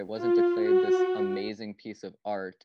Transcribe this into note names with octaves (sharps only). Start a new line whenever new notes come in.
F4
F#4